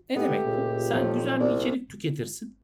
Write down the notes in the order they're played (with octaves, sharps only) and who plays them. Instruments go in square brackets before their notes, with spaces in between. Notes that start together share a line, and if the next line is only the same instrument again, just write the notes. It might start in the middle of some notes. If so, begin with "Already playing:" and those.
[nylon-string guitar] A3 [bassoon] B3 [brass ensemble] G4
[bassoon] C#2 [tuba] A#2
[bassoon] F2 [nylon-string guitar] D#3 F3 F#3
[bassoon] C2 [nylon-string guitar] D5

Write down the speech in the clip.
Ne demek bu? Sen güzel bir içerik tüketirsin.